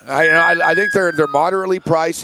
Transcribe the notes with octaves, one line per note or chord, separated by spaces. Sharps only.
G#6
G#6
G6
D#6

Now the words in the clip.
I, I, I think they're they're moderately priced.